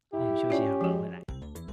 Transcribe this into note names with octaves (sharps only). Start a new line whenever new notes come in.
E4 G4
C#4 F4 D5
F3 G#3 F#4